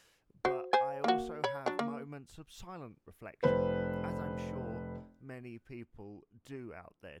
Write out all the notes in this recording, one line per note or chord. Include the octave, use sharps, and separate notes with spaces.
F#4 C5
C5 G#5
A#3 F#4
C#5 B5
F#3 D4
A#3
F1 B4 C5